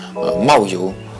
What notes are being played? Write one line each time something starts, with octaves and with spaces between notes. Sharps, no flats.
G#4 B4 D#5 G#5 B5